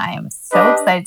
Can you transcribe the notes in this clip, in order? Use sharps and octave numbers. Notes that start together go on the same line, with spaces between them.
D4 G4 B4 D#5